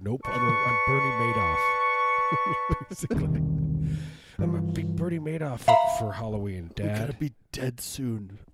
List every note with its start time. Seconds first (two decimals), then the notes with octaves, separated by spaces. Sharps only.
0.24 B4 D5 A5 C#6
3.14 E1 C2 C3 D#3
4.39 G2 E3 F3
5.68 E5 F5 A#5 B5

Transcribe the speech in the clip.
Nope, I'm a, I'm Bernie Madoff. basically. I'm gonna be Bernie Madoff for for Halloween, I'm gonna be dead soon.